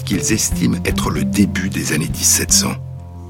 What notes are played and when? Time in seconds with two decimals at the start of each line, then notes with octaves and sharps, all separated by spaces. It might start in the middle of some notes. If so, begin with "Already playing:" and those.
0.13 D3
0.32 F3
0.51 F3
0.91 G3
1.04 A3
1.15 G3
2.10 A3
2.49 G3